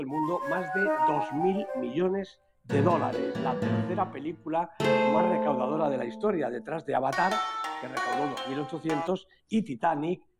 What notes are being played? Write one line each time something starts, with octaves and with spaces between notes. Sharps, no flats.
A#5
C6
C#5
F#5
F#6
D#4
A#5
G#5
F#5
G5
D5
C5
A2 C#3 F#3 B3
B3 E4 G#4
C#4 D4 F#4 B4
E3 G3 A#3
A2 F3 G#3 A#3 E4
A3 G#4 C5
F#4
A4
D#3
F#4
C4
C4
E3